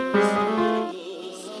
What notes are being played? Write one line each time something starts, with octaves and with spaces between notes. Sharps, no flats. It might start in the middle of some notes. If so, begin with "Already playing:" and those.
Already playing: C4
G3 G#3
G#4
A3
F4